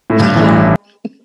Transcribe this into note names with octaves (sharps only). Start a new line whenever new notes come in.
A2
G2
A1 A2